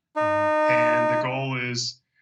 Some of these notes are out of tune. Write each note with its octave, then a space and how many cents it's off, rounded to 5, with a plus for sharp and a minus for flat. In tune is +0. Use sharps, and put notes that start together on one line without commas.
D#4 -25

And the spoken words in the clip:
Mm-hmm. And the goal is